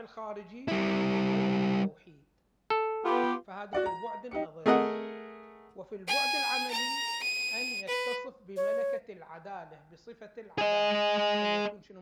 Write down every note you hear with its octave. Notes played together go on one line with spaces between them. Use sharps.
G3 E4
A4
B3 F4 G4
F#4 D5 F#5
A#5
D#4 G4 C#7
A3 G#4 A#4 D#5 F#5
G#5
A#5
D#7
B4
C#5
G#4 D#5